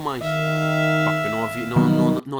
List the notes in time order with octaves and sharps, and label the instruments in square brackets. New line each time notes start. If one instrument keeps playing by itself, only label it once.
[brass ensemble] D#3 [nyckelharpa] E5 F5
[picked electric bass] D#3 F#3 B3 [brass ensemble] G3 A#3 D#4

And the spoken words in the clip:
mais. Pá, porque eu não, ouvi, não, não, não